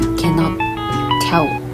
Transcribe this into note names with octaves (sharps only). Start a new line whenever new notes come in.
F#3
F#3
A5
G#4
B5
G#5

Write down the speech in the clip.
cannot tell，